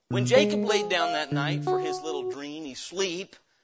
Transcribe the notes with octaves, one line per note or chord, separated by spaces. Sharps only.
B2
G#3
G#4
F5
D3
F#4